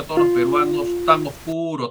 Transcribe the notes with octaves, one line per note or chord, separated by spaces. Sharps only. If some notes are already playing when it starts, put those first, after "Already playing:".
F4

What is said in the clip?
de todos los peruanos tan oscuro,